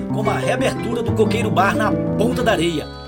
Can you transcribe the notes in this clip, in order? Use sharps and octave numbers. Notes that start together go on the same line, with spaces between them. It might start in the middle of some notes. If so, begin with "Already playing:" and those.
Already playing: G3 C4 G4
C3
G4
C5
C4
F3
A#3
A2
G3
A2
A3
D4
E3
E2
F3